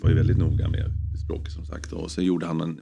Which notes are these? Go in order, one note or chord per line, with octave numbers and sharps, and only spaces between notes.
D1 G2 C3 A#3